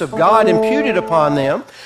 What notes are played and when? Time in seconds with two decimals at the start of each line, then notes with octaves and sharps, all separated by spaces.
0.13 A3 A4